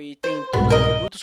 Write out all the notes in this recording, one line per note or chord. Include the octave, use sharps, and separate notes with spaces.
C5
C2 G#2 B2 B3
A#4 D#5